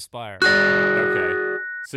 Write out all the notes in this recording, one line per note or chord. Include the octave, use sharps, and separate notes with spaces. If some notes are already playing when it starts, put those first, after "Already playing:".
F#4 G#4 D5 F#6 A#6